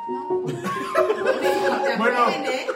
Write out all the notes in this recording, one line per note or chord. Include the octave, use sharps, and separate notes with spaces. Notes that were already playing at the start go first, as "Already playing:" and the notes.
Already playing: A#5
F#4
F#4
F4
C#6
G4 C6
F#4
G4
F#4 G#5
G4
F#4
G5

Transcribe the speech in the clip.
No, bueno, También. ¿eh?